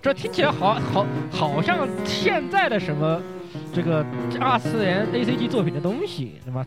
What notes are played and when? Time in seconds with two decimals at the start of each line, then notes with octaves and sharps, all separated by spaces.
0.05 F#3
0.24 F#3
0.42 D#3
0.61 C#3
0.79 B2
0.92 D#3
0.98 C#3
1.16 D#3
1.34 F#3
1.52 G#3
1.71 F#3
1.98 G#3
2.21 F#3
2.25 F3
2.81 F#3
2.99 F#3
3.18 F#3
3.36 F3
3.55 D#3
3.73 B2
3.91 B2
4.12 B2
4.18 A#2
4.46 B2
4.65 D#3
4.83 F#3
5.01 F3
5.29 D#3
5.56 F3